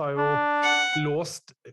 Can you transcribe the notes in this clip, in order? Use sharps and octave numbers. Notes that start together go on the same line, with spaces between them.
D4
F#5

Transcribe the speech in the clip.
har jo låst